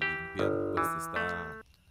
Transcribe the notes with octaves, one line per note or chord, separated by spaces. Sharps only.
E3 G4
G1
E3
A3